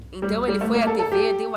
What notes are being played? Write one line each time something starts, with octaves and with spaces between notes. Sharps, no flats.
G3
G3
A3
A#3
A4
A4
G4